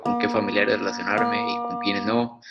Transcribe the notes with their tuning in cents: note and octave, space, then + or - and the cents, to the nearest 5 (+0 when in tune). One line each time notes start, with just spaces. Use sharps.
A#3 +40
A#3 +35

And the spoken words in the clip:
con qué familiares relacionarme y con quiénes no,